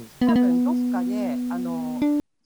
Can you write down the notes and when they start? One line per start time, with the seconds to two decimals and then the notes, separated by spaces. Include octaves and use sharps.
0.21 B3
0.29 A#3
0.36 B3
2.02 D4